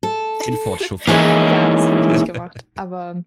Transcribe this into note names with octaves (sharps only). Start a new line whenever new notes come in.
A4
E3 G#3 A#3 C#4 D#4 E4